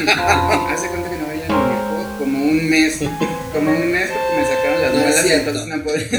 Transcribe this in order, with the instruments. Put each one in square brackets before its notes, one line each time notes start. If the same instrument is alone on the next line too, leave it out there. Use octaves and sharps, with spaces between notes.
[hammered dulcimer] F3 B4
[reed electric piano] G#3 [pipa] C4 C#4 [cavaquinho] A#4 C5
[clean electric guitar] E3 [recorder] G#5
[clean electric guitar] C4 B4 C6
[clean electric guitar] D3 G3 [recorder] D#5
[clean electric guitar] F3 C#4 [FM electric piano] C#5 A#6
[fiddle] C5 A5